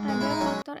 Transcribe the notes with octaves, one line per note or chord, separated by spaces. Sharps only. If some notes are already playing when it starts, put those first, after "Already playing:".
Already playing: G#2
G#3
E4
D#4
F#3 C#4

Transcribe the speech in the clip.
ada faktor